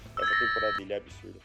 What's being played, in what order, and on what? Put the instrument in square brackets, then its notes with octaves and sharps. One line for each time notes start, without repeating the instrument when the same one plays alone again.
[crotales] E6
G#6
A6
A#6